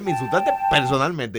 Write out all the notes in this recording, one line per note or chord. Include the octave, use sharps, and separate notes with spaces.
G5 A5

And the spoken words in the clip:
Me insultaste personalmente.